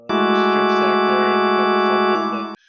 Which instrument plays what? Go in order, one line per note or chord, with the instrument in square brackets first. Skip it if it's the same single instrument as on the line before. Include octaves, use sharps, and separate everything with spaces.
[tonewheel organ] G#3 A3 E4 F#4 D6